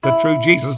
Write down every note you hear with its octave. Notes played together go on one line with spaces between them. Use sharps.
E4